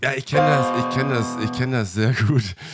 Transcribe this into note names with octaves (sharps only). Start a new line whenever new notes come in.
E2 B2 C5 F5